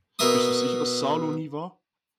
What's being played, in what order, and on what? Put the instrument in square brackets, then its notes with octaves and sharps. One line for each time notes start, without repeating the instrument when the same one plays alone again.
[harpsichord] B2 E4 A#4 E5 C6 D#6